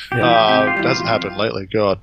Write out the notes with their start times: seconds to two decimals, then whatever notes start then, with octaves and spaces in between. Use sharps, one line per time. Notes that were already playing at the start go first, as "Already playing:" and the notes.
0.12 G4
0.21 E3 G3
0.31 G4
0.49 C3 G4
0.67 F4
0.77 E3 G3
0.86 F4
1.04 F2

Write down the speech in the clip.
Yeah. Uh, hasn't happened lately, God.